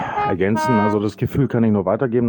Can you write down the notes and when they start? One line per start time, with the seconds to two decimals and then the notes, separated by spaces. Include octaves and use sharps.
0.16 G#4
0.56 D#4